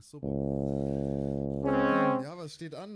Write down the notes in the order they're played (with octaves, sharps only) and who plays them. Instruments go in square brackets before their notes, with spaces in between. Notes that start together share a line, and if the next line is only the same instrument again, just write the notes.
[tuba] C#2
[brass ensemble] G#3 C4 C#4